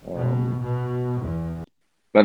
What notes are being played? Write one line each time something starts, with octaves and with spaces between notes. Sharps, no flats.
B2
B2
E2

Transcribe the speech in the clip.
um but